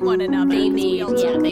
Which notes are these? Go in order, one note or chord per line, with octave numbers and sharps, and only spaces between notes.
F#3
C#4
F#4
F#4
B3
D#4